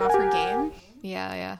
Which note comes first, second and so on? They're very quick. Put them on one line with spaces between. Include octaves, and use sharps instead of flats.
A#4 F#5 G#5 G4